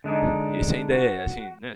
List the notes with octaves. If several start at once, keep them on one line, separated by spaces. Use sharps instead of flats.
D3 G#3 D4 D#4
F#4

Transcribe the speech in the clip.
Esse ainda é assim, né?